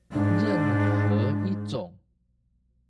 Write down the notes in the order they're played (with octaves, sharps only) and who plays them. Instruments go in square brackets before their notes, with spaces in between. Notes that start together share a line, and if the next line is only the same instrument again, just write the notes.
[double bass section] G#2 [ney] D4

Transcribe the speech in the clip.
任何一种。